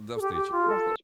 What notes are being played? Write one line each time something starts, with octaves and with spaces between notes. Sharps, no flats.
A4
G4
G4
F4
G4
A4